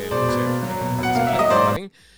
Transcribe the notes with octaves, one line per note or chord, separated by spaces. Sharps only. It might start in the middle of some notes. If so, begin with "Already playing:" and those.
Already playing: G#3
B2 C5 D5
B2
A#3
F#3
B2
B2
F#5
A#3 F5
E5
F#3
D#5
G#2 C5 D5